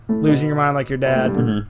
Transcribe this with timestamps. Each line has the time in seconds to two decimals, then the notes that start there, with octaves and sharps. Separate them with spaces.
0.09 A2 A3
0.28 B2 B3
1.05 B2 B3
1.15 A2 A3
1.25 G2 G3
1.35 D3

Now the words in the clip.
losing your mind like your dad, Mm-hmm.